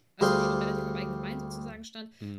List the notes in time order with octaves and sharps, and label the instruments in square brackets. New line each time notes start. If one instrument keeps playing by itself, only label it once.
[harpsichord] D2 G3 G#4 C5 F5 C6